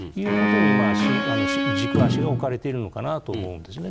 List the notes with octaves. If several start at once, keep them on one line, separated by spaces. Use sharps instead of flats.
G#2
C#4
B2 D4